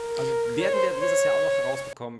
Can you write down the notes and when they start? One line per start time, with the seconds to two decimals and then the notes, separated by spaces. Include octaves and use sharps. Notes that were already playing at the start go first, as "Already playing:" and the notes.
Already playing: A#4
0.60 C#5
0.73 C5
1.01 C#5
1.75 C#5